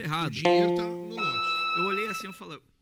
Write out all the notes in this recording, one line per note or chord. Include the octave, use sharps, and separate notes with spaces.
F3
E6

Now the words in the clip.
O errado. dinheiro tá no lote. Eu olhei assim, eu falei.